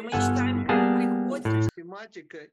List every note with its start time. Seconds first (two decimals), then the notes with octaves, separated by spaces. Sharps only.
0.12 G1 B3 A4 F#5 G#5
0.69 G3 A#3 B3 G#4 A5
1.45 A2